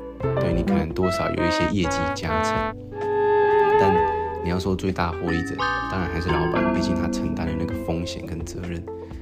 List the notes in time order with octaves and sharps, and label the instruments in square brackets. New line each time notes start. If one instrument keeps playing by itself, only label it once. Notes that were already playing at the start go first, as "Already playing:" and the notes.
[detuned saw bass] C3 [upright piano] A4
[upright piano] G3 D5
[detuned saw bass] A1
[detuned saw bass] G3 [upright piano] F4 B4
[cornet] E5
D#4
C#4
A3
[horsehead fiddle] G#4 A5
[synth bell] C#4 A6 A#6
G#5 C6 D6 D#6 G6 A6
E3 F4 F#4 C6
G3 B3 E4 C5